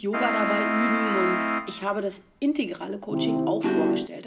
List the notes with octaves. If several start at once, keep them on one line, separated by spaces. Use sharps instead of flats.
A3 C4 E4 D#5 F5
C3 D#3 C4 E4
D3 G3 B3 D4 E4 F#4 G4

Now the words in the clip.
Yoga dabei üben und ich habe das integrale Coaching auch vorgestellt.